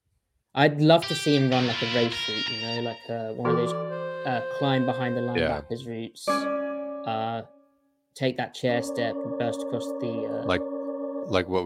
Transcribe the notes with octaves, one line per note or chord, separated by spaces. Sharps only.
G4
C3 F#3
E4 F4
A#4
A#5
E3 F#4 A4 D5
C5
C#4 D5
C#4 A#4 C#5 D5